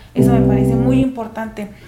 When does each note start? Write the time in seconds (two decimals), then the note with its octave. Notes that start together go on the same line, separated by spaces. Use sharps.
0.16 C2 C3 G3 B3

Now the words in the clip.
Eso me parece muy importante.